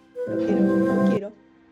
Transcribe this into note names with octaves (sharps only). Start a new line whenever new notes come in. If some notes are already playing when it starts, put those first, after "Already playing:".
B4
A2 C5
G3 B3 E4
A2
G3 B3 E4